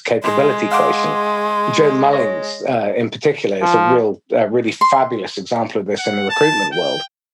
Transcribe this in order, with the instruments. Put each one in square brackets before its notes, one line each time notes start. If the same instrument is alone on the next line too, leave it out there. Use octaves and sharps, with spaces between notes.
[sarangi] G#3 [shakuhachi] C6
[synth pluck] F5 F#5 D6 [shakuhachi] C6
[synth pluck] C#5 A#6
[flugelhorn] F3
[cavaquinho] C6
[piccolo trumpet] F#5
A5
G5